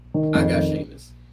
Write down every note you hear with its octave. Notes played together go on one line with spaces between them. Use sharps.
D#3
F2
D#3